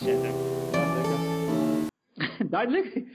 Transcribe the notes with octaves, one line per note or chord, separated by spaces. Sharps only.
E2 C3 C4 G4
E3 F3 C#4 D5
A4
D#2 C#3 E4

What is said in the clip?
zetten. Ja, zeker. Duidelijk?